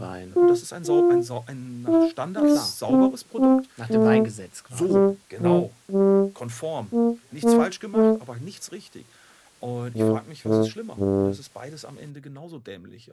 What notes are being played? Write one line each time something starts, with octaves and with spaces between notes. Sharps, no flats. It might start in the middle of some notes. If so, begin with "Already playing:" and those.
F4
F4
E4
D4
C4
C4
A3
G3
F3
G3
A#3
A#3
A3
A2
A2
G2